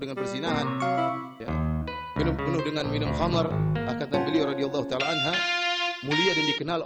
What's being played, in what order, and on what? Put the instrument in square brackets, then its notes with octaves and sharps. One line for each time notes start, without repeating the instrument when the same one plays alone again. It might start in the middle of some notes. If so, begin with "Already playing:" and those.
[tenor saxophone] G3
[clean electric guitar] B1 A#2 C4 [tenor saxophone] A#3
[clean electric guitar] C3 C#5
[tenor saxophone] F#3 [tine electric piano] F5 C#6
[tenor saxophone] E4
[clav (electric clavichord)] D#2
B4
C#2
C#3
C5
A#1
D2
B1
G#1
A#3
[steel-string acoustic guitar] C#4 F4 C5 C#5 F#5 A5
[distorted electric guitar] F5
F4
A#4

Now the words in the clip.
dengan perzinahan, ya, penuh, penuh dengan minum khamar, akan beliau radhiyallahu taala anha mulia dan dikenal